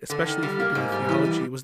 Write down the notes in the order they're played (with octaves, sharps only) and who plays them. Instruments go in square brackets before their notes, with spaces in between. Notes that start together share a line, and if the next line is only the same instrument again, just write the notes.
[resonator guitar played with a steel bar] D3
D#3
G3
A#3
G#2
G3
E3
G3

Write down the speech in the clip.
especially if you're doing theology. Was